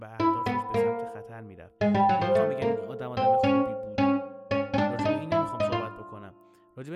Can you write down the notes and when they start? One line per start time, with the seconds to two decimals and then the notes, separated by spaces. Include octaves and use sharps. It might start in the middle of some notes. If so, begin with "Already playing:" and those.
0.20 E4
0.46 B3
0.74 A#3
1.81 G#3
1.95 G3
2.09 F#3
2.21 F3
2.35 A3
2.62 A#3
3.17 C4
3.44 C#4
3.98 C#4
4.51 C#4
4.74 C#4
4.78 D4
4.99 D4
5.05 D#4
5.32 E4
5.60 D#4
5.72 F4